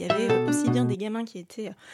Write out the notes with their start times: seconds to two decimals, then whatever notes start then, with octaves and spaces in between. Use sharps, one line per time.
0.10 G3 E5
0.29 B2 A4
0.48 D4
0.67 B2